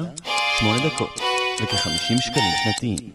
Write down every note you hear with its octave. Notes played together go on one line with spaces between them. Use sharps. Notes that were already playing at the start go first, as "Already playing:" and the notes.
G#4 D5 F5 C6
F#4 B4
F5 G6
F#5 G5 A#5 A6